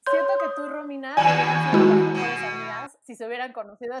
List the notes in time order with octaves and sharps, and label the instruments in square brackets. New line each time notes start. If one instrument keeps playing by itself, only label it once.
[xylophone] C#5 C6 G6
D#6
[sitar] D#2 F#3 [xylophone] D5 [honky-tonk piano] G#5
[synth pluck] G#3 E4 F#4
[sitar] B2